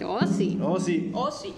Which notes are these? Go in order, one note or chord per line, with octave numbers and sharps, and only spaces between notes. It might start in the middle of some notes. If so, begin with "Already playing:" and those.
E3 F3 G3 G#3 C#4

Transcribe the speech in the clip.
Oh, sí. Oh, sí. Oh, sí.